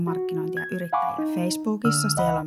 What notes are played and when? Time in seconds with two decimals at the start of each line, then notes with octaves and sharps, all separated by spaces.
0.07 F#4
0.57 G#6
0.93 F5 F#5 G#5 B5 C#6 D6
1.18 D#4
1.85 D3 E6 F6
2.16 C#2 D#5 F#5 B5